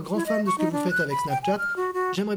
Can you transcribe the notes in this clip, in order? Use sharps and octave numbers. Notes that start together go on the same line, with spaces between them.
E4
D#5
C#6
D#4
D4
F#6
B5
G5
G#5
F6
F#4
F#4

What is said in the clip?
grand fan de ce que vous faites avec Snapchat. J'aimerais